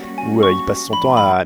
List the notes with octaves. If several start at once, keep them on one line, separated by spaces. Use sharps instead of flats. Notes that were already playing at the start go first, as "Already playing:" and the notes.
Already playing: G3 A#3 C#4 F#4
G#5
C#6
A2 F3 A3 D4 B5
B5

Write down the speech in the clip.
où euh, il passe son temps à...